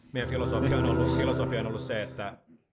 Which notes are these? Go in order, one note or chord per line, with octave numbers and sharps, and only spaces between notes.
E2 C3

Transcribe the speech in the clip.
meidän filosofia, on ollut, filosofia on ollut se, että,